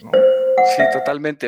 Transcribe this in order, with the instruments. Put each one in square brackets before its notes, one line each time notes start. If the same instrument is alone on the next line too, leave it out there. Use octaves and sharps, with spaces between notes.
[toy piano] C5
F#5
E5